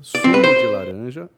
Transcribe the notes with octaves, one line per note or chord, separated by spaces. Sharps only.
D5
C4
B4
C5